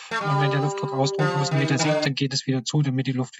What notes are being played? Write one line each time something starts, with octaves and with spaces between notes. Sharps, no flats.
A3
G3
F3
D#3
D#3
D3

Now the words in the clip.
und wenn der Luftdruck außen wieder sinkt, dann geht es wieder zu, damit die Luft